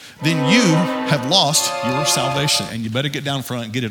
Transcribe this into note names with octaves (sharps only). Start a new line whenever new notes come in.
C4 C#4 D#4 A4 B4
F4 C#5 D5 F5 A5 D#6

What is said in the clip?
then you have lost your salvation and you better get down front and get it